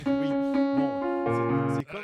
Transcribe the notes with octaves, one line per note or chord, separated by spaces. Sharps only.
C#4
C#4
C#4
C#4
F4
A#2
C#3